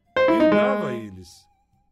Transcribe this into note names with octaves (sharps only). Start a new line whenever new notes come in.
C5
E4
D#4
G#3